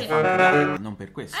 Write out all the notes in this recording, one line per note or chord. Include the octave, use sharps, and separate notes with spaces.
D#3
F#3
F#3
D3